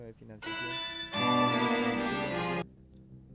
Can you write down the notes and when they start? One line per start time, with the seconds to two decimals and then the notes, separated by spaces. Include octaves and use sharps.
0.42 E4 F#6
0.73 A6
1.12 B2 D4 D5 A5 D6
1.49 A#3 B3 D4 E4
1.96 G3 D4 G4
2.30 F3 F4 G#4